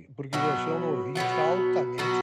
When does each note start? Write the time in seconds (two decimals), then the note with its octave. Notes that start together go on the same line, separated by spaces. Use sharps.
0.33 B2 F#3 B3 F#4
1.15 B2 F#3 B3 F#4
1.98 B2 F#3 B3 F#4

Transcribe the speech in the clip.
porque você é uma ouvinte altamente